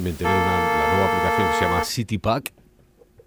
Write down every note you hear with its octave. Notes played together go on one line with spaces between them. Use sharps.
A#3 A4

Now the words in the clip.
me enteré de una, la nueva aplicación que se llama CityPack,